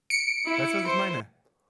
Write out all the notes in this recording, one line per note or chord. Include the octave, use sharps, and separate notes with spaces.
C#7 D7
E4
C5